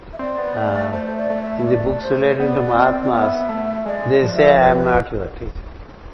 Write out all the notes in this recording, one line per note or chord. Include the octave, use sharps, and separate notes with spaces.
E5
C4 D5
B3
A3
A3
A3 C5
C5
D5
A3
E5
E5
D5
C5
C5
B3 D5
C4
D5
B3 E5
A3
G#3 D5
F3 D5
E5
B4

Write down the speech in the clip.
uh, in the books relating to Mahatmas? They say, I am not your teacher.